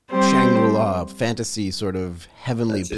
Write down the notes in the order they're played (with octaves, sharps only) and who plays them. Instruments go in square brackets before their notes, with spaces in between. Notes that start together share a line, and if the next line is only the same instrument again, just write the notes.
[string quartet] G3 C4 G4 C5